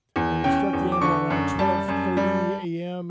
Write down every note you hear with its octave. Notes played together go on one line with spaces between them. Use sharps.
E2
C#4 G5
E2
D6
D3 C#6
F#2
G3 A5
F#2
G3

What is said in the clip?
and he struck the animal around 12:30 a.m.